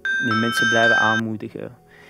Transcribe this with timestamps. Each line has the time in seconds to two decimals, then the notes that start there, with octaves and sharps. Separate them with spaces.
0.05 G6
0.31 E6
0.57 G6
0.83 G6